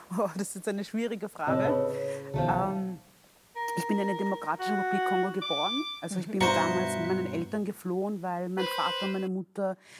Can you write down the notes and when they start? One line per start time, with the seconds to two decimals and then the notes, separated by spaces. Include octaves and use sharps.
1.47 A2 C3 D4 D#5 E6
1.64 C#3 B4
2.34 B1 D#3 F3 A3 A4
3.56 A#4
4.59 F#4
5.42 D6
6.41 G2 B2 C5 E5 A#5 C#6 F#6
8.58 B4 C5